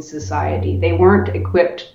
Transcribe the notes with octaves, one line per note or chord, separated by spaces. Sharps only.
F#2
F#2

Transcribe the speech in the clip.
society. They weren't equipped